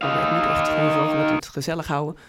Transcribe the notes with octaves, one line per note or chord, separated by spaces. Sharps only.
D#4 F5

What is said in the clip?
oh, ik moet echt gewoon zorgen dat we het gezellig houden...